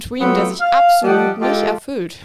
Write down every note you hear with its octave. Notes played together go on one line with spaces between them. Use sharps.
F#3 A3 B3 C4 F4
F5
F3 G3 G4 D#5 F#5 A5
G#3 F4 G4 A4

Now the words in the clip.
Dream, der sich absolut nicht erfüllt.